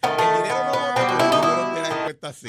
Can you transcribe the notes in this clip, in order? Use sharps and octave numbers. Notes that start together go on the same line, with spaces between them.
D#3 A3 B3
A3
B3
B3
B2 G3 C4
F#4
E4
D#4
E4
D#3 A3